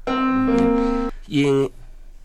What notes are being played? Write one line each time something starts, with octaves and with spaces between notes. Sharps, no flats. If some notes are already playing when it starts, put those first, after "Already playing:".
C4
A#3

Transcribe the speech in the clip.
Muy bien. Y